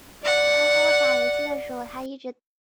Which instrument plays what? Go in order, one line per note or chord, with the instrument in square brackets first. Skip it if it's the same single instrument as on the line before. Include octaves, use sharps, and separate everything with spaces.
[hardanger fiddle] D5 F#5